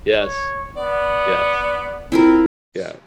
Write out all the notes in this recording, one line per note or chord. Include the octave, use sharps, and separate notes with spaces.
C#5
B3 D5
C4 E4 F4 A#4